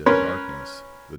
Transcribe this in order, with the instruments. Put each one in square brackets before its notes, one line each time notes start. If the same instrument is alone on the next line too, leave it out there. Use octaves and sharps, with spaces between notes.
[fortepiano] C#4 A#4 B4 C#5 C6